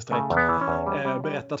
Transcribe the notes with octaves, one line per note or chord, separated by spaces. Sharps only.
C#3 A3
E2
B3
E3
C#4
E2
G3
G3
G3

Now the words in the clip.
sträck. Eh, berättat